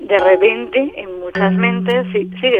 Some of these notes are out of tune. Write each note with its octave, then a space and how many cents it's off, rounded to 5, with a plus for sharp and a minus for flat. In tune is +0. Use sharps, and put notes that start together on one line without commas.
F#4 +0 E5 -40 G#5 +0
F#3 -20 G4 -45 C#5 +45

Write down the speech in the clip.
de repente en muchas mentes sigue